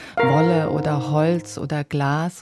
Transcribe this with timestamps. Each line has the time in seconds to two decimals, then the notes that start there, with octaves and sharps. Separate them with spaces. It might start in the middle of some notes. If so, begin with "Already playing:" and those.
0.17 G#2 A#4 F5